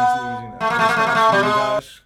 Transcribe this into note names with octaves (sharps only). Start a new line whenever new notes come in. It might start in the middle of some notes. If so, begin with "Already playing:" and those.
Already playing: B3
A3
A#3
A3
A#3
A3
A#3
A3
G3
G#3